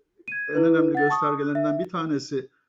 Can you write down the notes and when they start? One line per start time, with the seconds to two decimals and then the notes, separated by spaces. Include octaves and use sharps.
0.28 G#6 D#7
0.55 E4 B4
0.95 F#5 A6
1.10 A5 C#6 D#6
1.42 F#6
1.55 E5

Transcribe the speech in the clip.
en önemli göstergelerinden bir tanesi